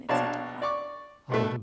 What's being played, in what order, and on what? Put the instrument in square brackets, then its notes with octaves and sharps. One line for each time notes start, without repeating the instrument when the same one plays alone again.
[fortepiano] A#1 B2 C#5 D5 F5 A5
D5 C#6 D6
G2 B2 A3